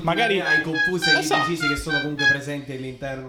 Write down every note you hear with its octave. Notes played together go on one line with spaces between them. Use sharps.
G5
G#5
G#5
G5
D#5
F5
G5
G#5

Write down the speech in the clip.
Magari idea ai confusi e agli Esatto. indecisi che sono comunque presenti all'interno.